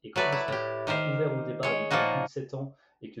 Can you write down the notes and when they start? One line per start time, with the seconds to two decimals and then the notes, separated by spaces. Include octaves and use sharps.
0.16 F#3 A3 B4 D5
0.32 E4
0.48 A2 G4
0.87 D#3 G4 A#4 C5
1.63 G#3 C#5
1.91 A#2 F3 A#3 D#4 F#4